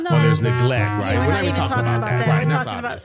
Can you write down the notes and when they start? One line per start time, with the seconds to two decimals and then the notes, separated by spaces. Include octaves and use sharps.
0.10 D#3
0.43 B2
0.77 G#2
1.10 F#2
1.43 F#2
1.76 A#2
2.10 B2
2.26 D#3
2.43 D#3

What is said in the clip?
no. or there's neglect, right? Yeah, we're, we're, not, even talking, about, that. Right. We're that's talking obvious.